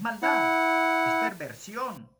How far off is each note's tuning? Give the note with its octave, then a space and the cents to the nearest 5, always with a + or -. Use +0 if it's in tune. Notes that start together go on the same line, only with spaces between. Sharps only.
E4 -10 F#5 +0